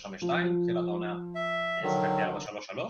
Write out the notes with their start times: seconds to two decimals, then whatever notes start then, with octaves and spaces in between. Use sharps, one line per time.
0.22 F3
1.35 E5
1.83 D3 D#3 F#3